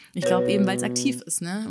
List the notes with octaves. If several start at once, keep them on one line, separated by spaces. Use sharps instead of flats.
B2 B4 C#5